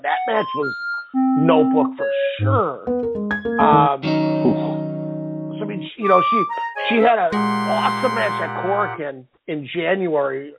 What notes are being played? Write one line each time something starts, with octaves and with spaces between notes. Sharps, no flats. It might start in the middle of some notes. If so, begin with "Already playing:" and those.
F#5
C6
F6
C4
C#5
G#2
B3
A#4
G#3
G#6
A#3
A3
D#3
D#3 F#3 G3 C#4 D#4
D6
A#5
G#4 C5 C#5 D#5 G#5
E5
A#2 G#3 G4 F#5 C6